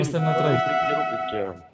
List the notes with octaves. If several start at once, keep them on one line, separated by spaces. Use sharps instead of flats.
E5 F#5